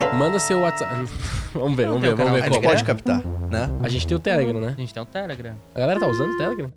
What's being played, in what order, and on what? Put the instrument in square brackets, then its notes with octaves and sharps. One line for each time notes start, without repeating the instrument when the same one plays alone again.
[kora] D3 F5 [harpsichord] C#4 F4 B4 [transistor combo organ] E5 [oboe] A#5
[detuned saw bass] A2
B3
F2
C2
B2
E2
A#3
[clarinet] F4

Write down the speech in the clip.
Manda seu WhatsApp. vamos ver, Não vamos ver, vamos ver A gente como. pode captar, né? A gente tem o Telegram, né? A gente tem um Telegram. A galera tá usando o Telegram?